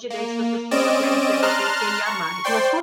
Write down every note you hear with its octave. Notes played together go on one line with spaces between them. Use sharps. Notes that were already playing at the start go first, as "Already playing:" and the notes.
A#3
C4 C#4 D5 D#5 D7 E7
A5 A#5 C6 F6 F#6
C#6
C5 D5 G5 C6